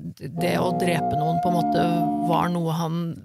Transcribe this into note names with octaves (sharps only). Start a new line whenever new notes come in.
B1 F5
D2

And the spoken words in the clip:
det å drepe noen på en måte var noe han